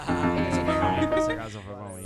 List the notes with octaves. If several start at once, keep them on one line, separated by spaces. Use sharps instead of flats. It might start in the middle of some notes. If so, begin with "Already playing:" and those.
F2
F2
F2
F2
D#4
F#2
D#4
D#4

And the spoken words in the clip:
Eh, Eso fue para mí, por si acaso, fue para mí.